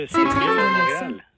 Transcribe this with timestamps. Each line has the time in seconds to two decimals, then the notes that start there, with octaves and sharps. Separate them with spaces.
0.14 E4
0.25 C#4
0.36 C#4
0.47 A4
0.58 C5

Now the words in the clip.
C'est triste de Montréal.